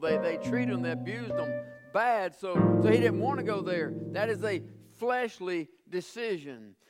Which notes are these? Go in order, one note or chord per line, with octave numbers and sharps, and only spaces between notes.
G3 A#3 A#4 C5 C#5 D#5
B2 B3 C4
D5
A2 D#3 F3 G3